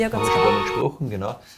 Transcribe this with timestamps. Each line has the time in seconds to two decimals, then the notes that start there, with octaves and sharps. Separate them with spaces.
0.18 F#4 A4 A#4 C#6 D#6